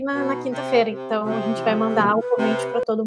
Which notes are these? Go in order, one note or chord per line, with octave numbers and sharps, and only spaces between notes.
B2 D4
D#4
C3
C3
C3 F#4
G#4
G4
G#4
A4
A4
A#4
B4
C3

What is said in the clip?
na, na quinta-feira, então a gente vai mandar o convite para todo